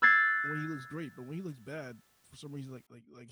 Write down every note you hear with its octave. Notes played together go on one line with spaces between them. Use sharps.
E6 F#6 G#6 A6 C7